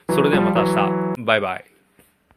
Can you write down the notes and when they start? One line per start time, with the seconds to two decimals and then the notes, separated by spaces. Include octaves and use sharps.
0.09 E3 F#3
0.32 F3 G3
0.55 E3 F#3